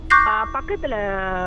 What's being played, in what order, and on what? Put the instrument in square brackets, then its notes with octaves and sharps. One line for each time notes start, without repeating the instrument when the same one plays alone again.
[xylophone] C#6 D6 F#6 G6 A#6 C7